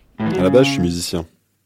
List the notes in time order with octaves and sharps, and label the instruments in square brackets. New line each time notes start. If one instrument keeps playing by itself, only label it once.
[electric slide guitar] A2
E3
F#3
C#3